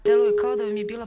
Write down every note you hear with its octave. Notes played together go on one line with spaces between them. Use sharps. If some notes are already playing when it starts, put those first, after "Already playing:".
G#4